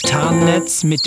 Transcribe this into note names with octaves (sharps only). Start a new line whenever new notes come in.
F2 C4
F2 B3
C4
E3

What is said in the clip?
Tarnnetz mit